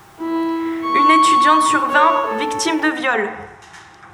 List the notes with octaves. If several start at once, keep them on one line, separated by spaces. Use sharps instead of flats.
E4
C#6
C#5
A4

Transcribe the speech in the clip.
Une étudiante sur 20 victime de viol.